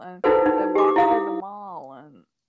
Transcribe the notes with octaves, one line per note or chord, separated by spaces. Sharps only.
D#4 E4 F#4 A4 B4 C5
D#4
G4 D6
E4 F5 D#6